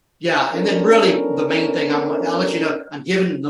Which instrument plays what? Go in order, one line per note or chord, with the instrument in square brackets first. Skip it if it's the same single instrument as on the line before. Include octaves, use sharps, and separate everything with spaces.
[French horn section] B3 C#4 D4 A4 A#4